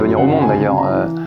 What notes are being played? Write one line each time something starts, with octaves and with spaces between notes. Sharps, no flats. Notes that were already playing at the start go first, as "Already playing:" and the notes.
Already playing: G1 F#2
C#3 F#5
D2 G#5
C#3
A#5
E3